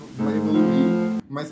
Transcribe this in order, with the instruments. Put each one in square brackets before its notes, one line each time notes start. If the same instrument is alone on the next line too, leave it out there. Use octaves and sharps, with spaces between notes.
[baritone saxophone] G#2 [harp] G#3 A3
[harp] A2 B3 [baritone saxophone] F3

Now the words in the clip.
vai evoluir. Mas